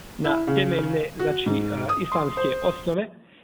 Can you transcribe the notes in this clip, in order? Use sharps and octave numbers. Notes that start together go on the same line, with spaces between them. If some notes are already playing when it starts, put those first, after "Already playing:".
E4
C#3
F#4
G#2
D#6
C6
C5